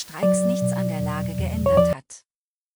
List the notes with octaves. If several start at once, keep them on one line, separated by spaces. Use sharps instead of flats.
F#3 D5
B2
E2
E2
C#5
F3 D5